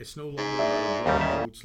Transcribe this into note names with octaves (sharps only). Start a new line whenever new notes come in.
G#2
D4 D5 E5
D#2 C#3 G3 D5 A#5
G#4 D5 E5